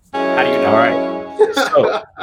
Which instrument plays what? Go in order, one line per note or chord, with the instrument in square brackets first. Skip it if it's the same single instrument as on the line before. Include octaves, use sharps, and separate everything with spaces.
[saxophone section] F#2 G#3 C#4 E4 G#4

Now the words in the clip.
How do you know? All right. So